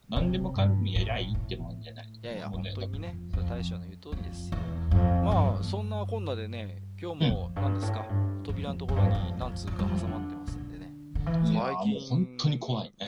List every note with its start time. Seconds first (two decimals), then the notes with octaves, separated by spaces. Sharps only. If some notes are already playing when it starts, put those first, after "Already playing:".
0.16 C3
0.55 G2
0.96 A2
1.34 A2
2.53 G2
2.93 F2
3.33 F2
4.12 F2
4.52 E2
4.91 F2
5.31 G2
7.30 F2
7.56 G2
7.82 A2
8.09 G2
8.49 F2
8.89 F2
8.96 G2
9.04 F2
9.15 F2
9.41 F2
9.67 F2
9.79 G3
9.89 F3
9.98 E3
10.07 D3
10.47 D3
11.15 D3
11.26 E3